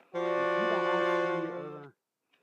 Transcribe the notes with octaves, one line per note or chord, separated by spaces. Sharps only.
F3 F#4 D5